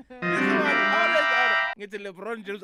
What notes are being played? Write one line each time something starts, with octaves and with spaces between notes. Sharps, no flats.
F3 D#5
G3 C4 D4 F#4
E5 F5 G5 A#5 B5 D6